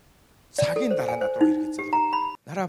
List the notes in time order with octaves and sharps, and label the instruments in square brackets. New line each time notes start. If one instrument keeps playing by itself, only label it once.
[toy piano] D5
A4
C5
G#5
C5
D#4
G4
A#5
B5